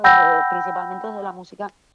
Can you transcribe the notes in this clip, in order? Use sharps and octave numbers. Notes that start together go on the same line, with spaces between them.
F#5 G5 B5 E6 G6 A#6